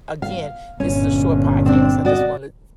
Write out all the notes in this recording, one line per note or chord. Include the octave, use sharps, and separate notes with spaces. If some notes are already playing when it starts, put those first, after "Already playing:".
F5
G1 A#2 C#4
C4 D4
F#4 D5 D#5